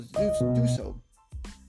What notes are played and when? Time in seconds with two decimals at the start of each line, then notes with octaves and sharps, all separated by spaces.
0.16 C#2 D#5
0.41 B2